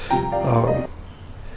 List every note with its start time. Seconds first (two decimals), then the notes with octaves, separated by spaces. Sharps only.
0.10 C2 C3 F3 G5 A#5
0.32 D5 F5
0.67 D#5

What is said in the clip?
Um,